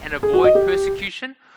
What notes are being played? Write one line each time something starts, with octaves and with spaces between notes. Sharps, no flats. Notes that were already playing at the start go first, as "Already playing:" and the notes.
G#4
F#4
D#5
G4